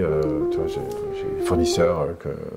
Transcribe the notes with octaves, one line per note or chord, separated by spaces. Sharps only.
G4
D#4
F4
G4
G#4
G4
G#4
G4
F4
F4
G4